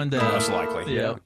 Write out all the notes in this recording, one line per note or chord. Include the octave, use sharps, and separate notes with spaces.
A3 A#3 E4 D#6